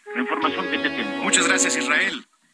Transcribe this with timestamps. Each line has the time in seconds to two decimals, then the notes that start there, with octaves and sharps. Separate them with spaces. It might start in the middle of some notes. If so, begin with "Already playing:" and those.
0.06 G#4
0.43 F#2 C#4
0.74 E2 C#5
1.30 B2 C4